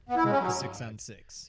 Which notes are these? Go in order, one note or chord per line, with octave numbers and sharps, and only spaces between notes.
B3
E4
G#3
C#4
F#3